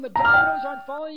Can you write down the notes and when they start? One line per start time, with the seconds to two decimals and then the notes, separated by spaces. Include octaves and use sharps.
0.16 A#5
0.25 F6
0.34 G5